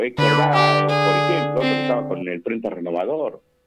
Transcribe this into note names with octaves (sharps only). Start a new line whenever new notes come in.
D3 B4
G4
G#4
C4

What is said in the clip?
Héctor Daer, por ejemplo, otro que estaba con el Frente Renovador,